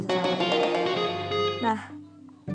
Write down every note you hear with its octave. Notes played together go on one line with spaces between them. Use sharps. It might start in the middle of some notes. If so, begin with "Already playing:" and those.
F#3 F#4
F#3 F#4
F3 F4
D#3
D#3
F3
F#4
G#4
G#4